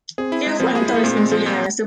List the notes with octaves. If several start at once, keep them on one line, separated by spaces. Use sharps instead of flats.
C4 G#4
E4
G#3
F3 C4
A#3
G#4
G#3
A#3 E4
A#2 C4
G#3
F3
A#2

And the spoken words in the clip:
¿Qué factores influyen en este